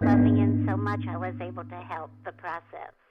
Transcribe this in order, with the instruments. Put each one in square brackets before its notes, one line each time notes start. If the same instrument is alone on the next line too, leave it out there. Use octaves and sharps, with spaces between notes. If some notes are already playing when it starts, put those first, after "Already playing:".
[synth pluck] G#2 A#3 B3 D4 D#4